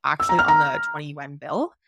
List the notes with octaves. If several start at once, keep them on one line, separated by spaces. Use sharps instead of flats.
E6
A#5
F6
A#5